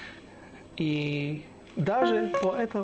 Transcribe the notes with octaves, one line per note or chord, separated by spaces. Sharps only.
F4
C#5